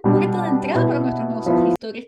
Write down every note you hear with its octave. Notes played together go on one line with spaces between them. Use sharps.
B2 G3 D4
B2 B3 E4
F3 B3 E4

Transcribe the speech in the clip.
puerto de entrada para nuestros nuevos suscriptores,